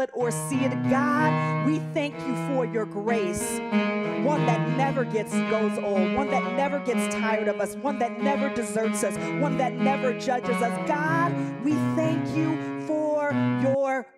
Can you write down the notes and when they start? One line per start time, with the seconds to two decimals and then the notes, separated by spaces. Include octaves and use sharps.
0.20 D#3
0.52 B2
0.84 B2
1.16 D#3
2.12 E3
3.08 G#3
3.40 A#3
3.72 G#3
4.04 E3
4.36 D#3
4.67 A#3
5.31 G#3
5.95 G#3
6.27 F#3
6.91 G#3
7.87 G#3
8.20 G#3
8.83 G#3
9.15 E3
9.47 G#3
9.79 G#3
10.43 F#3
10.75 E3
11.07 C#3
11.70 B2
12.03 C#3
12.34 C#3
13.30 B2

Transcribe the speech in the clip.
it, or see it. God, we thank you for your grace one that never gets goes old, one that never gets tired of us, one that never deserts us, one that never judges us. God, we thank you for your